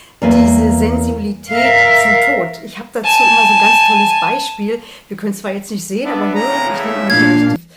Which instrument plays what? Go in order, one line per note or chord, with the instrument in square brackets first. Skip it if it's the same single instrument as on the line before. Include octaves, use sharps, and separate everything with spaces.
[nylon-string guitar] E2 A#3 B4
[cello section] A#4 E5 F5
[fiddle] G#5 A5
[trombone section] B3 D4 [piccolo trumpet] E5
[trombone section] E2 A2 C#3 [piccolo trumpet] A#5
[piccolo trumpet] E5
[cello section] A#2 D4 [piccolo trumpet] F5 [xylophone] G#6